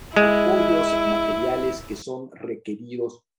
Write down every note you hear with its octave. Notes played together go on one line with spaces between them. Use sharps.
G#3 E4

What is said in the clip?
apoyos materiales que son requeridos